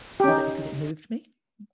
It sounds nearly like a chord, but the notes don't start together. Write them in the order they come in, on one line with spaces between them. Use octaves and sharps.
G4 C#4 D#4